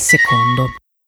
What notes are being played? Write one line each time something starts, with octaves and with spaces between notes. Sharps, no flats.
B6
A#6
C#6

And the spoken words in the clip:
secondo.